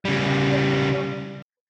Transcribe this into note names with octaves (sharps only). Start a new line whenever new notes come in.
C#3 G3